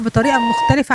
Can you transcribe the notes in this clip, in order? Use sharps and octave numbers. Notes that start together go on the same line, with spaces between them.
A#5